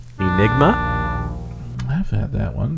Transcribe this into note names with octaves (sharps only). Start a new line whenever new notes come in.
A#1 D#2 D4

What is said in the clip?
Enigma, I've had that one.